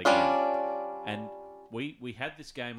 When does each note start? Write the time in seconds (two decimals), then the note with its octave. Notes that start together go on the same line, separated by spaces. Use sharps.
0.05 G3 C#4 D4 F4